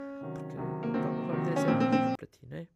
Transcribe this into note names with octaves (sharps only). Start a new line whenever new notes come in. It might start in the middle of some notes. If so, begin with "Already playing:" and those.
Already playing: C#4
C3 D#3 F#3
C3 D#3 F#3
A#3
C3 D#3 F#3 C4
C3 D#3 F#3
C#4
A#2 F3 C4
C4
C4